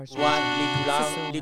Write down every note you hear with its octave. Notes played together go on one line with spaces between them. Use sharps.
D4 F#4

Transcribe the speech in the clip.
Ouais, j'imagine, les hein? douleurs, ça, les hein?